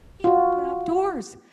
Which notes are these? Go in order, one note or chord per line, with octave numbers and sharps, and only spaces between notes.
F4 F#4